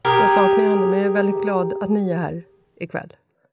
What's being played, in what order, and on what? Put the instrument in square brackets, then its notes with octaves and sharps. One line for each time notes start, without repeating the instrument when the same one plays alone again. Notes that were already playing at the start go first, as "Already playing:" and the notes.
[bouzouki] G4 G#4 A#4